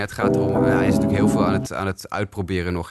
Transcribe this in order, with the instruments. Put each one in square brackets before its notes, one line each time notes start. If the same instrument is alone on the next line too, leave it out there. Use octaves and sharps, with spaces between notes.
[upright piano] C2 C3 D#3 G3 B3
C2 C3 D#3 G3 B3
D2 C3 E3 G#3 C#4
D2 C3 E3 G#3 C#4
C3